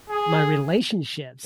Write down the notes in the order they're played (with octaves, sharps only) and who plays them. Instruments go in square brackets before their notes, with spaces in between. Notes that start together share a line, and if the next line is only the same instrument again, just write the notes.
[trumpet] G#4